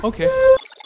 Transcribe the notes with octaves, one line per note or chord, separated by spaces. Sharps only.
C5